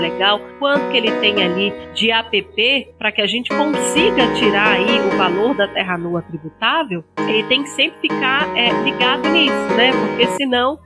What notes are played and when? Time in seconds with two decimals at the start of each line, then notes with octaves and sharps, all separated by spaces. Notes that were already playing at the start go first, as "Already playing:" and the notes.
Already playing: F#3 B3
0.75 F#3 B3
1.07 B3 D#4
1.37 B3 D#4
3.50 G#3 C#4
3.73 F#3 B3
3.97 F#3 B3
4.19 D#3 G#3
4.42 D#3 G#3
4.65 F#3 B3
4.88 G#3 C#4
5.11 D#3 G#3
7.17 D#3 G#3
8.10 D#3 G#3
8.40 F#3
8.66 F#3
8.70 D#3 G#3
9.01 F#3 B3
9.24 G#3 C#4
9.47 G#3 C#4
9.69 F#3 B3
9.92 D#3 G#3
10.23 F#3